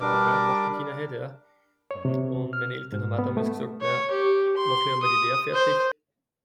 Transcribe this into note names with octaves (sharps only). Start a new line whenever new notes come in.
G3 D4 A#4 D6
C#5
C3
F6
G#2
B3
A3
C#5
G4
C6
D#6
C5